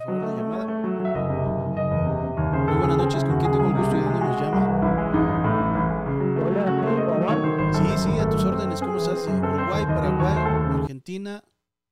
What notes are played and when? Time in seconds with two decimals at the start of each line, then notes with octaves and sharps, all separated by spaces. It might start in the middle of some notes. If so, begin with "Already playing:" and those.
Already playing: D#5
0.08 F#3
0.22 A3
0.38 A3
0.53 A3 C#5
0.68 A3
0.84 F#3
1.00 F#3
1.05 E5
1.15 F#1 D#5
1.30 C3
1.46 F#1
1.61 F#1
1.76 F#1 D#5
1.91 E2
2.06 C3
2.23 C3
2.37 D#2 C#5
2.53 C#3 C5
2.68 D#2 A4
2.83 C#3 G#4
2.99 C4 G#4
3.14 C#3 E4
3.29 D#2 F#4
3.45 C#3 G#4
3.59 C2 G#4
3.75 C3
3.91 C3
4.06 G#3
4.21 G#3 F#4
4.37 G#3
4.52 C2
4.68 E3
4.82 A1 E4
4.98 G#3
5.13 A1 D#4
5.29 A1
5.44 A2
5.60 A1
5.75 A1
5.90 G#3
6.06 C#3
6.20 F#3
6.36 A3
6.52 F#3
6.66 C#3 F#4
6.77 C#5
6.82 A3 C5
6.97 A3 D#5
7.13 F#3
7.28 D#3 C#5
7.43 D#3 C5
7.58 G#1 C5
7.74 F#2 A4
7.90 F#2 C5
8.05 G#1
8.20 A3 A4
8.36 F#2
8.51 C4
8.65 C4
8.81 C4 G#4
8.97 E3
9.12 C4
9.27 F#2
9.42 C4 A4
9.58 C4 C5
9.73 D#2 C5
9.89 D#2 D#5
10.03 F#3 D#5
10.20 D#2 C#5
10.35 A3 C5
10.45 D#2 A4
10.65 C#3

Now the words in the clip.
favor, de llamada. Muy buenas noches. ¿Con quién tengo el gusto y dónde nos llama? Hola, sí, Omar. Sí, sí, a tus órdenes. ¿Cómo estás? De Uruguay, Paraguay, Argentina,